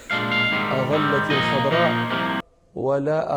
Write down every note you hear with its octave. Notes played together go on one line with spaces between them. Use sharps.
A#2 G#3 D4 F5
F5
G#2 D#3 G3 C4
G#2 D#3 G3 C4
A#2 F3 A#3 D#4 D#5
A#2 F3 A#3 D#4
C2 C3 F3 A#3